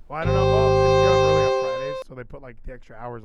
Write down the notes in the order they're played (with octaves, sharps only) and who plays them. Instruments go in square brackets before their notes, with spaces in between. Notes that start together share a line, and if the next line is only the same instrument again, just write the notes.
[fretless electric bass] G#1 [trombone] G4 [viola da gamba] C5